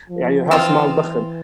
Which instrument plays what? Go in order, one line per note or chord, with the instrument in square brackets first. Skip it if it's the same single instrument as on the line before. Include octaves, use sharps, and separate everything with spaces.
[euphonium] F3
[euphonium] E3 [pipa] F3 C4 F4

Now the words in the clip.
يعني راس مال ضخم.